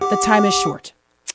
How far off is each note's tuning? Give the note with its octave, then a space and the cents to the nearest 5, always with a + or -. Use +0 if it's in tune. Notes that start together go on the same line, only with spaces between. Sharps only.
G4 +10 F#5 +0 D6 -5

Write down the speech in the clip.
The time is short.